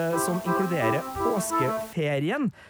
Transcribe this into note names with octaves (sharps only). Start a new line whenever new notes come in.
E4 G4 C5
A3
E4 G4 C5
C4
E4 G4
C4
E4 G4
A3
E4 A4
A3